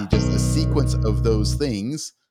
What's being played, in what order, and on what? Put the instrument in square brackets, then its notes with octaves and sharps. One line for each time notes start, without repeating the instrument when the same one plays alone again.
[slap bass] B1 D#3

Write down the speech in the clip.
be just a sequence of those things